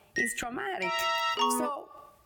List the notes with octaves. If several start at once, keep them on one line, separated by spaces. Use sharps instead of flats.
A#6 B6
E5 A#5 D7
B3 G#4 A#5 C#6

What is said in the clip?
is traumatic. So,